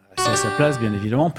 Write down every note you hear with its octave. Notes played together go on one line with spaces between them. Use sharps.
F#4
D4
G4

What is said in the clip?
à sa place, bien évidemment.